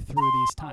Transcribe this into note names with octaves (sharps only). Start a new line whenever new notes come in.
A#5
C6